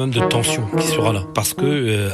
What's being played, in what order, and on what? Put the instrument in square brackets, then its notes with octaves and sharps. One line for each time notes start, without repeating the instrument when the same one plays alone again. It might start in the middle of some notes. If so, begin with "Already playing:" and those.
[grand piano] D#3 [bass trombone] F#3
[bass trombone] D#3
[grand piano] D#3 [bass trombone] E3
[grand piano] D#3
F#3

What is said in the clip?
même de tension qui sera là, parce que euh,